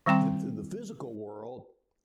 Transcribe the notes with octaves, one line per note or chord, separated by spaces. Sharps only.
D#3 G3 C4 G5 C6